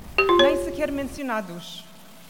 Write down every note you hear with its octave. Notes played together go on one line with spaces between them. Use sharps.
G4
F4
C#5